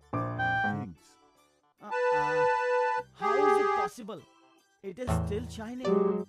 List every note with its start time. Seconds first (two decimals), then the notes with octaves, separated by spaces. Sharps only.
0.13 A#1 C5 D6
0.39 G5
0.64 G#2
1.91 B4 A5
3.21 G4 G#4
5.07 E2 A2 E3
5.85 F#3 G#3 G4 D5